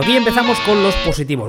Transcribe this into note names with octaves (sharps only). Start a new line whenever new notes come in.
A#3
C#5 A5